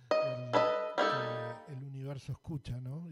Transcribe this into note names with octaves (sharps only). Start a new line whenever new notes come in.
D#5
A4 B4 C#5 D#5
G3 A#3 D#4 A4